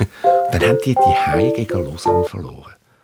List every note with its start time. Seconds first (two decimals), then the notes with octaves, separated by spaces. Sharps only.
0.24 G4 C5 F5
0.60 F4 A4 C5
0.96 G4 C5 G5
1.32 E4 A4 D5
1.69 F4 C5
2.05 F4 A4 D5 A5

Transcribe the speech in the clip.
und dann haben die die Heim gegen Lausanne verloren.